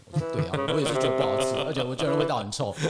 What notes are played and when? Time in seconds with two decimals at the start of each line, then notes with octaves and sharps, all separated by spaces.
0.13 F3
0.20 E3
0.56 C#3
0.68 E3
0.80 C#3
0.88 A#2
0.94 C3
2.05 E3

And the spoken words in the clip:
我说对啊， 我也是觉得不好吃，而且我觉得味道很臭。